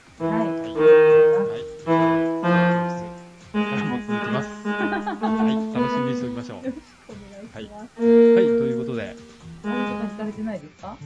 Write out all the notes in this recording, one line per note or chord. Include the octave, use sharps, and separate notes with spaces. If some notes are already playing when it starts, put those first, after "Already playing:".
E3
D#3
E3
F3
G#3
G#3
G#3
A3
B3
A#3
G#3